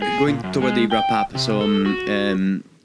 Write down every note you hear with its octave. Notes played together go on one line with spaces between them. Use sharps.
G#4
A#2
F#2
G#3
G5
C3
A4
F#4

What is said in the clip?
going toward the wrap up. So um, um,